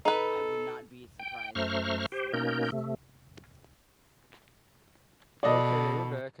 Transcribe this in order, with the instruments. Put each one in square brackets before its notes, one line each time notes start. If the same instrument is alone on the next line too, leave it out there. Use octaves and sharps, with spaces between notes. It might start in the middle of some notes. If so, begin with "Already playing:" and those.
[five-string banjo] D#4 B4 [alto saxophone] A4
[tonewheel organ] G5
F#2 A3 C5 A#5 C#6 F6
G4 C5
B2 A#3 C#4 D#4 A#4 G6
C3 A3
[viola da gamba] B2 [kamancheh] A4 B5 [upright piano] D5 D#5